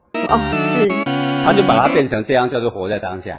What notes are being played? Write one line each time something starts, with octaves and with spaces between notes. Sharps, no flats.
A#3 D#4 E4 A#4 E5
D2 G4 F5 A#5
D#3 F#3 D4 A4 E5 E6
G#3 C#4 E4 C#5 C#6
C#3 B3 C#4 F4 F#5 G5
B3 C#4 E4 C5 D5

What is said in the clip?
哦，是。他就把它变成这样，叫做活在当下。